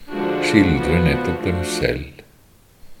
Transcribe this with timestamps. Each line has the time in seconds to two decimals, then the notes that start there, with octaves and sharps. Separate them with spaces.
0.10 D3 F3 G#3 D4 F#4
0.75 F3 B3 D4
1.39 F3 A3 D4 F#4